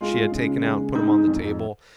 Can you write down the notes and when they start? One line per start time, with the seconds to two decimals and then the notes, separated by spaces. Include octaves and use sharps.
0.01 G#3 F4
0.32 C#3
0.63 G#3
0.95 G#3 D#4
1.28 F2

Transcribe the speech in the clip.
she had taken out and put them on the table